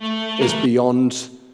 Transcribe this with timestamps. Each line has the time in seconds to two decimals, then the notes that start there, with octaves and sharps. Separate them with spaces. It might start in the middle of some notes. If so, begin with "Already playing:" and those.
Already playing: A3
0.41 A#3
0.49 A3